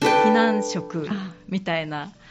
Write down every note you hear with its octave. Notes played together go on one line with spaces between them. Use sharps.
D4 A4 B4 G5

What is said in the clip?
避難食みたいな